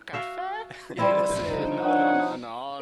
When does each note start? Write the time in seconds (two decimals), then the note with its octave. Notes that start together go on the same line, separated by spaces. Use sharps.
0.13 F#4 E5 F5
0.99 G3 C4 E4
1.46 F3 D#4
1.82 D4 C#5 F#5